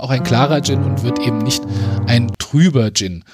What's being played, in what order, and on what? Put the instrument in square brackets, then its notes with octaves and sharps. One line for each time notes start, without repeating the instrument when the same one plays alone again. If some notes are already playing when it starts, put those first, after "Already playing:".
[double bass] F3
G2 C#3
B3 D4
G2 A#2